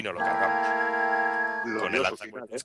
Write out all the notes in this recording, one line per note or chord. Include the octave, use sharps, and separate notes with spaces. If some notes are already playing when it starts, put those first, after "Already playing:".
A3 A#3 E4 G4 A#4 F5 G5 G#6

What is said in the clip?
nos lo cargamos. Con el lanzacohetes.